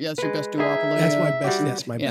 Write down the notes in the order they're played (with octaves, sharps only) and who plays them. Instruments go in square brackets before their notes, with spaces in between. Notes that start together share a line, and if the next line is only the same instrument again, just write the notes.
[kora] G#3 B4
[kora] D#4 E4 G#4 [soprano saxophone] E5
[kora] G3 F#4 G4